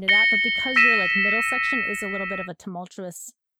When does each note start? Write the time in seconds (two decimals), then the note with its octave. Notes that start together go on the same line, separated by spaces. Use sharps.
0.08 A#6 C#7 G7
0.76 E6 A#6 B6 D#7 E7